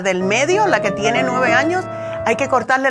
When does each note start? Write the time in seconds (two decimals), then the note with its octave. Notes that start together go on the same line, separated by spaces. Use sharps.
0.21 C3 D#5
0.37 C3
0.52 E3 D#5
0.68 A3 D#5
0.83 C#3 D5
0.99 C#3
1.05 F5
1.15 F#3 E5
1.31 A#3
1.47 A2 E5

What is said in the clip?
del medio, la que tiene nueve años, hay que cortarle